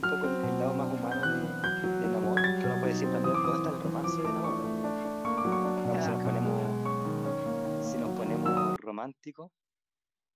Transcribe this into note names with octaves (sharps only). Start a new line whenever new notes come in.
F#3 F6
C4
B2
C4
D4
B3
G6
E3 F#6
E3
F#3 G6
F#3
F#3
F#3
G#6
G3 A6
B2
D#4
C4
E3 D#6
D6
E3 D#6
E3
E3
F3 D6
A3 D6
D4 C#6
A3
D4
D4
A#3 C#6
D6
F#3
C#6
D4
B2
B2
B2
G#3
G#3
C#4 C#6
D#3
C#4
A#3
D#3
A#3
F#3
D#3
F#3 E6
D#6